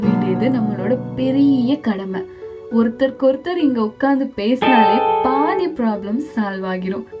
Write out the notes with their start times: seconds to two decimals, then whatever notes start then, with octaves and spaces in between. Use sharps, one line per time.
0.02 B2 D3 F#3 A#3
4.62 G#4 A4 D#5 G5 A5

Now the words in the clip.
வேண்டியது நம்மளோட பெரிய கடமை. ஒருத்தருக்கு ஒருத்தர் இங்க உட்காந்து பேசினாலே பாதி ப்ராப்ளம் சால்வ் ஆகிரும்.